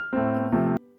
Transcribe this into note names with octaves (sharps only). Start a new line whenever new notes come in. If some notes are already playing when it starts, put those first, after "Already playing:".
Already playing: F6
A2 A3 C4
C3 F3 A3